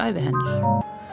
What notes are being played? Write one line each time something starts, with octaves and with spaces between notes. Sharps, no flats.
C3 F#4
C6 D#6 G6
G#2 G3 D5 F#6
G#3 A#3 C#5 F5 A#5